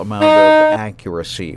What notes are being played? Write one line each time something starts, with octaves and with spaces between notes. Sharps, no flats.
D#4